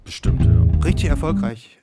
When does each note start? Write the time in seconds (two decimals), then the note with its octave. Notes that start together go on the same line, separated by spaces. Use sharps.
0.25 B1 E2
0.40 A1 E2
0.73 D#2
0.87 A#1 F#2
1.10 C#4
1.29 G3